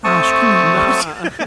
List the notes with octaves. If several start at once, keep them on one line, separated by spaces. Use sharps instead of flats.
A3 C4 A5 C#6 D#6